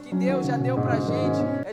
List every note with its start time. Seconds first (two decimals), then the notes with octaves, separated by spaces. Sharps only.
0.12 F#3 C#4
0.28 D#3 F#4
0.44 C#3 C#4
0.60 B2 F#4
0.76 G#2 B2
0.92 G#2 C#3
1.08 G#2 D#3
1.24 B2 C#4
1.40 B2 C#4